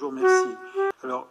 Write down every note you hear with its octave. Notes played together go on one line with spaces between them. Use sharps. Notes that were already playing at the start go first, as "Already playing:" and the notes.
F#4
G4